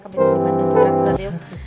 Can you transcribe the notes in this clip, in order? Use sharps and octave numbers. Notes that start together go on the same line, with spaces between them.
G2 E3 G3 C4 A#4 C5
A4 B4